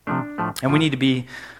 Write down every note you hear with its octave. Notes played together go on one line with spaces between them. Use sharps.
C3 F3 A3 D4
A2 F3 A3
A2 F3 F4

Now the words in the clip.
And we need to be